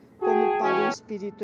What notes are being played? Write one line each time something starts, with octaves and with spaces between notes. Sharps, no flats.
F#4 G#4 G5 A5
E3 C#4 F#4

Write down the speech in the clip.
como para o espírito